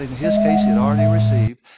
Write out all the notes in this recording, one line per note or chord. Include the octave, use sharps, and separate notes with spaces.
G#3 D#5
E5
G#3
F#5
G#3
A2
A2 E5
A2